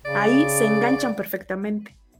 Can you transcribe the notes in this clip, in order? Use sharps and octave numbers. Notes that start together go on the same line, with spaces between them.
C#3 D5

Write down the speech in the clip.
Ahí se enganchan perfectamente.